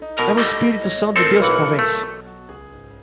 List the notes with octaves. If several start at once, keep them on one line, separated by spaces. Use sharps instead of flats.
B2 A#4 A#5
G3 A3 D#5
C4 D#4 A4 A#4
B1 E3 F#5
A3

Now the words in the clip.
é o Espírito Santo de Deus que convence.